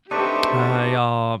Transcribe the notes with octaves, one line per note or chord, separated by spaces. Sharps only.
A3 C4 D4 D#4 G4 B4 C5 C#6